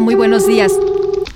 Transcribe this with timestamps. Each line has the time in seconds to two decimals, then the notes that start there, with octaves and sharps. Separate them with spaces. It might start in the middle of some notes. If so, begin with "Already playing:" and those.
Already playing: F#4
0.11 G4
0.31 G#4
0.42 F#4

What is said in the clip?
Muy buenos días.